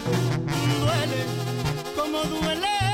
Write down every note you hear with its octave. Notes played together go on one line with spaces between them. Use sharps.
B2 E3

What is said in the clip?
Duele como duele